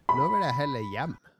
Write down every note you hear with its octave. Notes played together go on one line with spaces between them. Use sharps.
B5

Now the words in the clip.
Nå vil jeg heller hjem